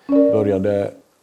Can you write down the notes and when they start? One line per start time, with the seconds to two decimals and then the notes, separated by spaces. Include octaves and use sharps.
0.09 C#4
0.12 D5
0.16 A#4